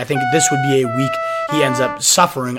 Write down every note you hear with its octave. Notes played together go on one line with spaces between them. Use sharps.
F#5
E5
D4